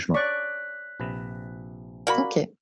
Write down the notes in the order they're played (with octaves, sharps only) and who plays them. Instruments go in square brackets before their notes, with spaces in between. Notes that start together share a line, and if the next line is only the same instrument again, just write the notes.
[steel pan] C#5 D5 C#6 [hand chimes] F#6 B6
[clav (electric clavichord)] A#1 C3 B4
[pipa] A#3 F#4 B5 [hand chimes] D5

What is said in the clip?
chemin. Ok,